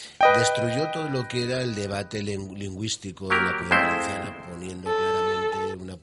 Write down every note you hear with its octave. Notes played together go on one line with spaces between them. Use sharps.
B4 D#5 G5
F#3 A#3 G4 A#4
F2 G#3 A3 C4 E4 C5
A4